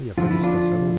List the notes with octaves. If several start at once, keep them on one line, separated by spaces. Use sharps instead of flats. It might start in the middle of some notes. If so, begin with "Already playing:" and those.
F2 D3 F3 F4
E4
D4 F4